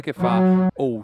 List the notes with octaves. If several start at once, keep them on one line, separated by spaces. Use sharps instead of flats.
F#3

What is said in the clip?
che fa Oh